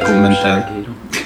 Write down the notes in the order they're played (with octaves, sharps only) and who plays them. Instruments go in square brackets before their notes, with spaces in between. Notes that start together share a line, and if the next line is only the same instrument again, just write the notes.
[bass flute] B4 [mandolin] F5 G5